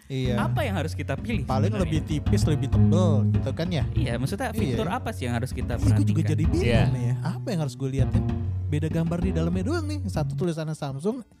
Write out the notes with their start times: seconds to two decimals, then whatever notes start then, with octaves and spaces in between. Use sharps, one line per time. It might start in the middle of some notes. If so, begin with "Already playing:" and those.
0.25 G#3
0.41 B2
0.56 F#2
1.18 G#2
1.33 A#2
1.49 G#2
1.80 F#2
1.95 F#2
2.11 F#2
2.26 G#2
2.42 A#2
2.72 G#2
3.34 F#2
3.50 F#2
3.65 F#2
3.81 A#2
3.96 B2
4.12 A#2
4.27 E2
4.58 F#2
4.73 F#2
5.51 E2
5.61 F#2
5.72 F#2
5.82 G#2
6.44 E2
6.59 G#2
6.74 B2
7.98 A#2
8.14 A#2
8.29 F#2
8.91 E2
9.06 F#2
9.22 E2
9.53 F#2
10.15 C#3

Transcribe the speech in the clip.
Iya. Apa yang harus kita pilih? Paling sebenarnya? lebih tipis, lebih tebel gitu kan ya. Iya, maksudnya fitur Iya. apa sih yang harus kita perhatikan? gue juga jadi bingung Iya. nih ya. Apa yang harus gue lihat ya? Beda gambar di dalamnya doang nih. Satu tulisannya Samsung,